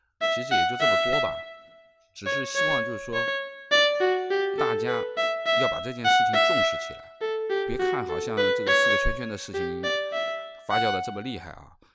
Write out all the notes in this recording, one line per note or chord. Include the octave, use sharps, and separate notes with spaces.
E5
F#5
E5
C#5
C#5
C#5
D5
F#4
G4
A4
B4
E5
E5
F#5
E5
A4
G4
F#4
A4
B4
C#5
G4
D5
E5
F#5